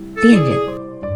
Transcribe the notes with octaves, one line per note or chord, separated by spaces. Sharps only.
A4
G#4
G#4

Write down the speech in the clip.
恋人。